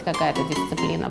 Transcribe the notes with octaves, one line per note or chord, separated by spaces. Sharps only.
C6 D6
F2 B5 C#6
C6
F#2 B5 C#6
F2 A#5 C6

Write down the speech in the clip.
какая-то дисциплина.